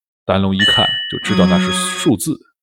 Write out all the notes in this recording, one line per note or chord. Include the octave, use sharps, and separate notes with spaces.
A6 A#6 F#7
F#3 D#6 G#6